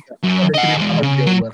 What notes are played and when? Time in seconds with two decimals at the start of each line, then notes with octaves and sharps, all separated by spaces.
0.24 F#2
0.55 D#5 F#5
0.77 E2 G#3
1.03 C#3
1.26 F#3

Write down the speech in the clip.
Lo ada cerita nggak di Jawa Barat?